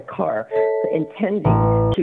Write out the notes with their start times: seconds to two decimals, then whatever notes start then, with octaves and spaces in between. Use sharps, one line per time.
0.55 B6
1.45 A1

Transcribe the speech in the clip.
car intending to